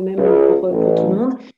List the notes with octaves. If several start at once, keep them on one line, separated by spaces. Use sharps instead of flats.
C#2
A1